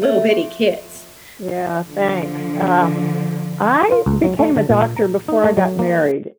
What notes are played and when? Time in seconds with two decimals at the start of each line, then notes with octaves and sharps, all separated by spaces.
0.02 A3
0.30 F2
1.86 D3 F3
3.92 F4
4.06 C#2
4.24 F#3
4.39 A3
4.56 D3
4.70 A#2
4.97 A#5
5.28 D#4
5.44 A3
5.57 F#3
5.79 A#3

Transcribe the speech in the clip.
little bitty kids. Yeah, thanks. Uh, I became a doctor before I got married